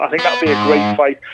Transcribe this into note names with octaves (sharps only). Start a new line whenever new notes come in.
B3
G#2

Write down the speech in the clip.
I think that'd be a great fight.